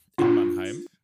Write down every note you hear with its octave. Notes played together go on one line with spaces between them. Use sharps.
D4 F4